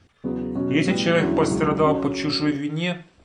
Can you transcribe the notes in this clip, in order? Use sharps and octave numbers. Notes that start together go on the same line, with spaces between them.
E2 C#3 F#3 B3
B2 F#3 C#4 F#4
A2 G3 B3
E2 D3 F#3 C#4 E4
C#2 C#3 F#3
F#3 C#4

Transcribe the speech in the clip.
Если человек пострадал по чужой вине,